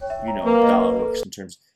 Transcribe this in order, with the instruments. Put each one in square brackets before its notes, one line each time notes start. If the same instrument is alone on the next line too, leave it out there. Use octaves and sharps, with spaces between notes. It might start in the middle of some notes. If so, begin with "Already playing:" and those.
Already playing: [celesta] C#5 G5
E5
A#5
[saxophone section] A#3 [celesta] B4
[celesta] D#5
B4
A4